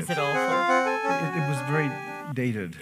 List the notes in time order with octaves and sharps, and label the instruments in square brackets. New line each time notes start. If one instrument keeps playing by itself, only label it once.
[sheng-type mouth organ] G5
G#4 G#5
C4 F#5
F4 F5
C4 F#5
A4 G#5
C#4
G#5
F#4
G#5
C#4
D4
G4
G4
D4